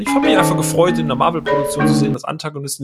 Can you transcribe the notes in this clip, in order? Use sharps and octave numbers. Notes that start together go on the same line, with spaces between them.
C#4 G#5
D#4 A4 B4 C#5 D#5 G5
D#3 C5 A5
A#3
G#4 A4 C#5 D5 B5
D3 A3 D4 D#4 A#4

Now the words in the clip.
Ich habe mich einfach gefreut in der Marvel Produktion zu sehen, das Antagonisten.